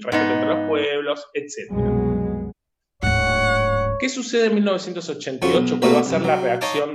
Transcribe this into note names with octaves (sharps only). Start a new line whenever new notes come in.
G#2 B3 D#4
C2 F#2 B2 F#3 G#3 B3
D1 G#2 C#5 F#5
F2 F3 C#4 F4 F#4 C#6
B1
B2 A3 A#3 F#4 A#4 B4
C2 F#2
F#3
D#4 C#5 D#5 F5 A5 D6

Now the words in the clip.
respeto entre los pueblos, etc. ¿Qué sucede en 1988? ¿Cuál va a ser la reacción